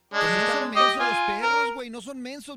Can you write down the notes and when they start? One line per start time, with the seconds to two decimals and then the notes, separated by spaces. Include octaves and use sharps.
0.14 G#3 D4
0.76 G4 D#5
1.00 F4 G#5
1.42 A#4